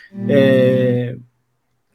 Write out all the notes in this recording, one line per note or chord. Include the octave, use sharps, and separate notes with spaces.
A#2 G3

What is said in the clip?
É,